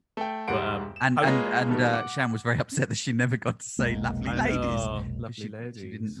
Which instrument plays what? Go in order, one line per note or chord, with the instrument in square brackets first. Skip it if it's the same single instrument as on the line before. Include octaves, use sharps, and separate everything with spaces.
[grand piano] A3 G5
E1 G#2 G3 F#5 C6 D7
E7
G#3 A#3 F4 B4 C#5 D#5
B2 D#3 G3 A3 B3
F#5 D6
[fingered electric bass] F1 B1 G#3 A#3